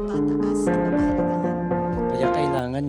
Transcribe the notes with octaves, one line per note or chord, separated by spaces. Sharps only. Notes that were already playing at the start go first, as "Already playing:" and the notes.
Already playing: G#3
D3
G#3
F3
D4
F3
F3
F3
A#3
F4